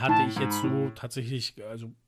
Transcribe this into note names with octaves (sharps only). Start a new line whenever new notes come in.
A2 A5
G#2
B5
A2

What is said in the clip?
hatte ich jetzt so tatsächlich, also